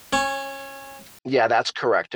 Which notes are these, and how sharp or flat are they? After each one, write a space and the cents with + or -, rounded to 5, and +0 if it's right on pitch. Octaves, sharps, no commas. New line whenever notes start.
C#4 -25 C#5 +0